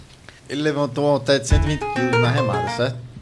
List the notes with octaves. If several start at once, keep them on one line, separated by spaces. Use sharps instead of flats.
E3
D#4
G#4
C4
A#4
E2
C5
G#4
A#3